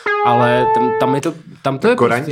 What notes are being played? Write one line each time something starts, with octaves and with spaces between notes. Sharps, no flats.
G#4
A4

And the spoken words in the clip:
Ale tam, tam, je to, tam to je Kodaň, prostě...